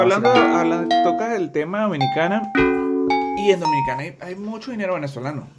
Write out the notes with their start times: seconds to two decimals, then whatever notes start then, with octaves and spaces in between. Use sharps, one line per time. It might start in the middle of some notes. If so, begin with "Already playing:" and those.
0.25 G5
0.35 B3 E4 A4 F#5
0.91 F5
2.01 G5
2.55 C#4 F#4 A4
3.10 G#5
3.65 A#5